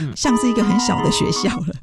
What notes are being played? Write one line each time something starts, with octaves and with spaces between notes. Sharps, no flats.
D#4 G#4 B5
B3 C6
B5
A#5
B5
D#4 G#4 C6
B3 C#6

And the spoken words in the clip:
像是一个很小的学校了。